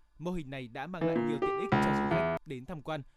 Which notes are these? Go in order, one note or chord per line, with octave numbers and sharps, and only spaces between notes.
E3
A#2
G4
C#2
E2